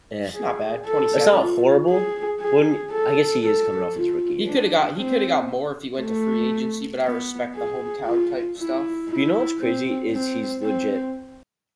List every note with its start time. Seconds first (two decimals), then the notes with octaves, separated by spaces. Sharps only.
0.35 G#4
0.86 A4
1.37 F4
1.89 G#4
2.41 G#4
2.91 A4
3.43 A4
3.95 F4
4.47 D4
4.98 C4
6.00 A3
7.04 B3
7.55 G#4
8.06 F4
8.58 E4
9.09 E4
9.60 C4
10.12 C4
10.63 C4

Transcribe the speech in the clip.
Yeah, It's not bad. Twenty-seven. that's not horrible. When I guess he is coming off his rookie. He year. could have got he could have got more if he went to free agency, but I respect the hometown type stuff. But you know what's crazy is he's legit